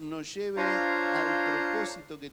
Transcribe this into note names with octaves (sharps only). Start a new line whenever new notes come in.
D4 F4 C5 C#5 F5 A#5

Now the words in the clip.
nos lleve al propósito que